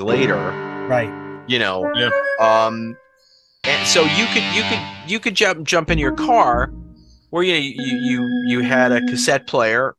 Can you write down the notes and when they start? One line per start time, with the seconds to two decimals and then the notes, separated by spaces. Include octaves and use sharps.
0.08 G2 D3 G3 G#3
1.80 D4
1.96 G6
2.08 C#5
2.22 G#6
2.38 C5
3.65 G2 D4
5.88 A1
6.03 D#4
6.19 D#4
6.53 A#1
7.78 B3 G#6